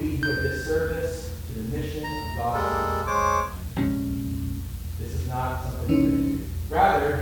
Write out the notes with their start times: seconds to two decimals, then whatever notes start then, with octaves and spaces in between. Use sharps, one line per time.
0.23 G6
2.04 A#5
2.53 G3 G#3 A#3 A4
3.07 G#3 C5 C#5 D6
3.76 A#1 C3 G#3 C#4
5.88 C3 E3 C#4 D#4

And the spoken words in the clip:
we do a disservice to the mission of God's people. This is not something we're going to do. Rather,